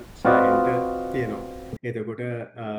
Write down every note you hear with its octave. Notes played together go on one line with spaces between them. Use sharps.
C4 F4 F#4 B4 D5 D#5